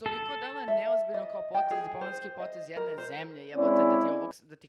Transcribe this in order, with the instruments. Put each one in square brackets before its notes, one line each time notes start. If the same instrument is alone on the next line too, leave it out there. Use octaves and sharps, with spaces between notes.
[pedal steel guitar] A4
[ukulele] E5
D#5
G5
G#4
C5
D#5
A#4
C5
[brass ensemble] G#3 C4 C#4 E4 D5